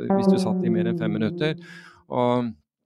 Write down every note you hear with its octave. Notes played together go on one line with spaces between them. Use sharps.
G3
F#3
F3
E3
D#3
F3